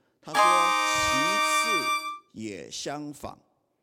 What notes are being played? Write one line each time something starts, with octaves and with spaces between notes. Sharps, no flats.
D#4 C5 D#5 G#5 D6